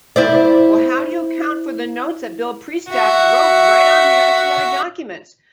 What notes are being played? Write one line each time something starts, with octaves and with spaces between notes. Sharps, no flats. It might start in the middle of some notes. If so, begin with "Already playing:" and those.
E4 C5 D5
F#4 E5